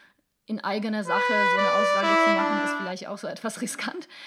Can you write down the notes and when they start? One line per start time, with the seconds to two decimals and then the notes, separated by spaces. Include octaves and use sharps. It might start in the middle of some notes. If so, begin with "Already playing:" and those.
1.08 B4
1.58 D5
2.03 E4
2.38 D4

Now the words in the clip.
in eigener Sache so eine Aussage zu machen, ist vielleicht auch so etwas riskant.